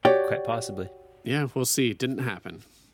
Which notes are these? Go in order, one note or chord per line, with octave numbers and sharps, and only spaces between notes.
F#4 G4 C#5 D5 G5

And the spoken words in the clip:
Quite possibly. Yeah, we'll see. It didn't happen.